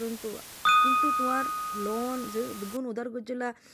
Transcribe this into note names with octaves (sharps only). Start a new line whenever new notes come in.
D#6 F#6 D#7